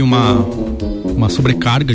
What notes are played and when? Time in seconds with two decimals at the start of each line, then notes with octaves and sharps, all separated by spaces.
0.11 C3
0.22 B2
0.34 A#2
0.57 A2
0.81 G#2
1.04 F#2
1.28 F2
1.45 F2
1.52 E2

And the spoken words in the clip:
uma uma sobrecarga,